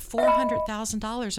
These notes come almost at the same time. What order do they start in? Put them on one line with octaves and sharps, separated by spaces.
E5 D#5 B5